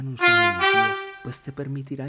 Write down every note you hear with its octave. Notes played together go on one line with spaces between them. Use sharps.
F4
G4